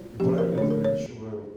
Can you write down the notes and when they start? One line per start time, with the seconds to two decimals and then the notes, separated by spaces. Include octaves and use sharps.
0.20 F3 A#3 C#4 G4
0.38 A#4
0.57 D3 A3 D4 C#5
0.70 A#4
0.84 C#5